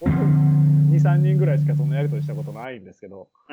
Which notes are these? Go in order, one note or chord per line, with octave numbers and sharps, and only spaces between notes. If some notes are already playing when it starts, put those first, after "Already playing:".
D3 D#3 F3 C4